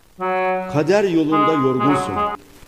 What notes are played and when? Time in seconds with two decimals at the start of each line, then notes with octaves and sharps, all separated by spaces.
0.20 F#3
1.32 G#3
1.79 G#3
1.88 F#3
2.16 G#3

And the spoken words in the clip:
Kader yolunda yorgunsun.